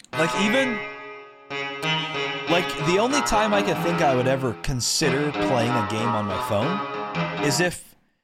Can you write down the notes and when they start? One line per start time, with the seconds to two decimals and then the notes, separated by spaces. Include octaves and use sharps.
0.13 B2
0.24 B2
0.34 C#3
1.50 C#3
1.83 D#3
2.14 C#3
2.47 C#3
2.79 B2
3.10 A#2
3.32 G#2
3.53 G2
3.75 E2
5.02 E2
5.34 G2
5.61 G#2
5.66 A#2
5.98 G#2
6.30 B2
6.61 C#3
6.94 G#2
7.15 E2
7.37 G2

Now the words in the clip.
Like even like the only time I could think I would ever consider playing a game on my phone is if